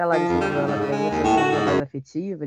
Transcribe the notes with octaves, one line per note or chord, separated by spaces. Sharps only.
F3
F2
G3
A2
G#2
C#3
G#3
D#2
A2
F#4
G#2
F#2